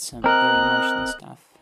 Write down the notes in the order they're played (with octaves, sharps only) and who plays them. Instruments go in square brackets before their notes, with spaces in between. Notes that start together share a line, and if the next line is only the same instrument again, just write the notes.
[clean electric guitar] C4 A#4 [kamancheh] D#5 F#6